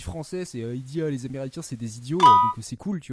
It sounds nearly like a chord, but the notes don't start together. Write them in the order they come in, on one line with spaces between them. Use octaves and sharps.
D6 B5 D#6